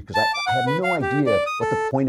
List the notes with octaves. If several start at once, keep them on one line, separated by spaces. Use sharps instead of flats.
A5
D6
F#5
B4
F5
G4
D5
D#6
A4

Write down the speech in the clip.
because I, I have no idea what the point